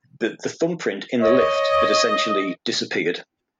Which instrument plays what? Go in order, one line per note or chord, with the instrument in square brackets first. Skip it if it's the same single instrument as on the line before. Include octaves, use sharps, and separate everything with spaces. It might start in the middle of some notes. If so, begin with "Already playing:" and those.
[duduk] C#5 [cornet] D#5